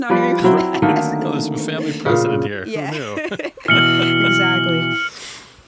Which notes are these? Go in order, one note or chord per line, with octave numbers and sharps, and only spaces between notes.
F3 G3 B4 D5
F#3 C4 E4
D3 D#3 A3 A#3
A#2 C#3
B2 E3 F6 C#7 F#7